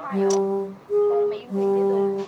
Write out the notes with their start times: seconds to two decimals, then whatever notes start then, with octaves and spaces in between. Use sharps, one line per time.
0.11 G3
0.90 G#4
1.50 G3